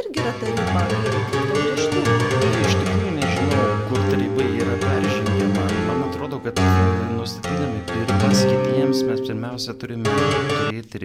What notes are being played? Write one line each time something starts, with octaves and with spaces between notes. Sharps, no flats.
B2
A#2
F2
F#2
G#2
A2
C3
B2
C#3
D3
D#3
D3
A#2
B2
C3
A2
F2
F#2
F#2
F2
F#2
G#2
G2
F#2
F#2
G2
G#2
G2
F2
F#2
F2
F#2
F2
F2
G2
A2
C3
C#3
D3
C#3
D3